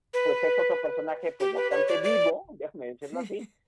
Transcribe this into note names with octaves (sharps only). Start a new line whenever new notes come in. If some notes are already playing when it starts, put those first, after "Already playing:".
B4
G4
B4
C#5
D5
D5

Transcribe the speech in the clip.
pues es otro personaje pues bastante vivo, déjame decirlo así,